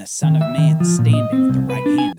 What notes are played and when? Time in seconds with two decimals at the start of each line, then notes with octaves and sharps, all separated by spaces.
0.23 D#3
0.41 E5
0.58 D#3
0.80 F3
0.99 A#2
1.13 D#5
1.33 C4
1.50 C2
1.70 B4
1.86 D4
1.98 G#5